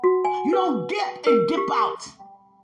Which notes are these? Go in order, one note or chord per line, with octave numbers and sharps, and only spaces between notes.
F#4
G#5
B4
A#4
G4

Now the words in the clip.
You don't dip and dip out.